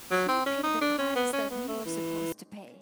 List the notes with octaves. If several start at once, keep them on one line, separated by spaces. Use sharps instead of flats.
F#3
C4
C#4
D#4
D4
C#4
B3
C#4
B3
A3
E3